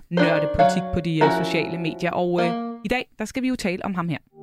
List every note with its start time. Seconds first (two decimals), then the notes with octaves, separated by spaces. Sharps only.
0.17 D#3 D4 C5
0.59 F#3 C#5 F5
1.21 F3 C#4 E4 F#4 A#4
2.38 A#3